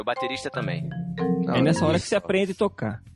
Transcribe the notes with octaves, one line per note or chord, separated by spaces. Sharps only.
C5 G5 C6
C#3 E3
F3
F3 F#3 C4 A4 A#4
A#3 E4 C5
G2 G#6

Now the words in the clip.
O baterista também. não, é nessa hora que você aprende a tocar.